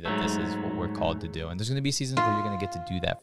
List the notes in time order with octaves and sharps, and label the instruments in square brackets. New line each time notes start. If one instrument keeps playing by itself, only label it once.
[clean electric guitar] G#2 F#3 A3
[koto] F4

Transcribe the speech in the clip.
that this is what we're called to do. And there's going to be seasons where you're going to get to do that